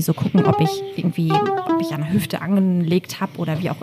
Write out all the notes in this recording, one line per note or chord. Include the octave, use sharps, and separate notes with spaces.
G#4
G4
G#4
G4
G4
G#4
G4
F#4
E4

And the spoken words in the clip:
so gucken, ob ich irgendwie, ob ich an der Hüfte angelegt habe oder wie auch